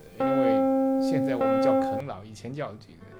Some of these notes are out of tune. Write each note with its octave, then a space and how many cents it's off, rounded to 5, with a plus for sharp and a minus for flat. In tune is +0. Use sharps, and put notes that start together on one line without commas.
C4 +35
C4 +35